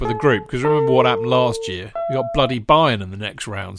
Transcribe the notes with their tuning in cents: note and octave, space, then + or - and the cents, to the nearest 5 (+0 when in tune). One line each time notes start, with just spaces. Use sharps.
A4 -45
A4 +45
E5 +35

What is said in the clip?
of the group. Because remember what happened last year? We got bloody Bayern in the next round.